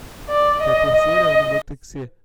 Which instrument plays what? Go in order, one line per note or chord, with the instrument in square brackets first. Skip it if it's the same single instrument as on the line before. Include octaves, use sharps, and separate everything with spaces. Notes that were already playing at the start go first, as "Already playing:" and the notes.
[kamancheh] D5
D#5
D#5